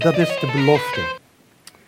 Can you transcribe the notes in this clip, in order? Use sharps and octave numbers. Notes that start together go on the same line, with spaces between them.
D#5
D5
D#5
C#5
C5
A4
A#4
B4
C5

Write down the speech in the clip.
Dat is de belofte.